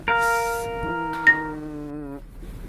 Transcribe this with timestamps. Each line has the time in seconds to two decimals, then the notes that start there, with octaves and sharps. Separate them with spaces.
0.08 A#4 F5
1.27 A#6